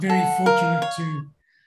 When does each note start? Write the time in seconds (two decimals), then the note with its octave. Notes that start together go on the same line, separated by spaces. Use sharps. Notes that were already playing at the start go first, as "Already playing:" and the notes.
0.09 A4 F#5
0.46 A#4 F5
0.82 C#5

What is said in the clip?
very fortunate to